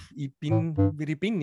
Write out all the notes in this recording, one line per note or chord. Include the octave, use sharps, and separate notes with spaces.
A2
G2